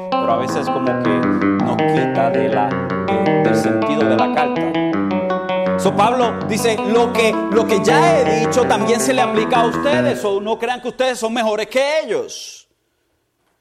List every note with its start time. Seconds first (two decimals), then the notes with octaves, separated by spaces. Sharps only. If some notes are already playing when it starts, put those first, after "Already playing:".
Already playing: F#3
0.12 C4
0.30 A1
0.49 E2
0.67 C4
0.87 B2
1.05 E2
1.23 G2
1.42 G2
1.60 A1
1.79 D#3
1.97 C3
2.15 F#3
2.34 C3
2.52 C3
2.71 F#2
2.90 F#2
3.08 G3
3.26 D#3
3.45 A2
3.64 A2
3.82 A3
4.01 A2
4.19 B3
4.38 B3
4.56 E3
4.74 E3
4.93 G2
5.11 F#3
5.30 F#4
5.49 F#3
5.66 F#2
5.85 G1
6.04 B3
6.23 F#2
6.41 G1
6.59 B3
6.78 B3
6.96 F#2
7.15 A3
7.33 E4
7.52 G2
7.70 A3
7.89 D#3
8.07 F#2
8.26 D#3
8.44 F#2
8.63 C3
8.81 A3
9.00 C3
9.18 A3
9.37 E2
9.55 E2
9.74 E2
9.92 B2